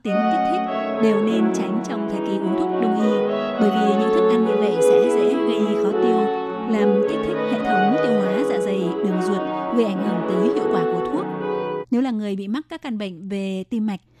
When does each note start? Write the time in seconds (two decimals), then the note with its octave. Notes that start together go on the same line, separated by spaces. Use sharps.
0.09 F#3 A3 C#4 D#5 F#5
0.67 D#3 A3 C#4 C#5 E5
0.96 A4 C#5
1.25 D#3 F#3 A3 C#4 E4
1.83 E3 G#3 C#4
2.12 D#4
2.42 F#3 C#4 E4
2.71 D#4 F#4
3.00 D#3 G#3 B3 B4 D#5
3.28 C#5 E5
3.57 F#3 A3 C#4 D#5 F#5
3.86 A4 C#5
4.16 F#3 A3 C#4
4.44 G#4 B4
4.73 E3 B3 G#4 B4
5.02 E4 G#4
5.31 E3 A3 C#4 E4 G#4
5.60 E4 G#4
5.89 F#3 C#4 F#4 A4
6.48 F#3 A3 C#4
6.76 G#4 B4
7.05 D#3 A3 C#4 A4 C#5
7.34 B4 D#5
7.63 D#3 G#3 C#4 D#5 F#5
7.92 B4 D#5
8.21 E3 G#3 C#4 G#4 B4
8.79 F#3 C#4 E4 G#4
9.08 D#4 F#4
9.37 D#3 F#3 C#4 D#4
9.67 E4
9.95 E3 A3 C#4 D#4 F#4
10.24 E4 G#4
10.53 E3 B3 F#4 A4
11.11 D#3 F#3 C#4
11.40 G#4 B4